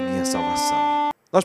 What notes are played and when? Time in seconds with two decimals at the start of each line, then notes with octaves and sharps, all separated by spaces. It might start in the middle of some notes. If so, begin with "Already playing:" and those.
Already playing: C4
0.35 D4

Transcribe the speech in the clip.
minha salvação. Nós